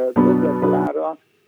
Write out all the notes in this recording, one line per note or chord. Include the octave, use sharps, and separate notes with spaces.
B2 F#3 B3 D4 B4
B2 F#3 B3 D4 B4